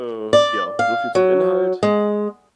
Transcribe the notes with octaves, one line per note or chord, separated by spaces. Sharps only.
D5
F5
F#3
G#3